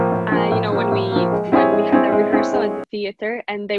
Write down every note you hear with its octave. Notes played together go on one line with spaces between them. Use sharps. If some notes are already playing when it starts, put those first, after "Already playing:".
Already playing: A2 F3 A#3
A2
F3 A#3
A2
F3 A#3
A2
F3 A#3
G#3
C4 E4 G#4 C#5
G#3
C4 E4 G#4 C#5
G#3
C4 E4 G#4 C#5
G#3